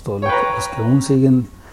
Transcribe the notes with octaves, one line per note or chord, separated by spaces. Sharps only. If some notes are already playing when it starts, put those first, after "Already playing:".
B4 C#5 G5 A#5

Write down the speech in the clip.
Todos lo que, los que aún siguen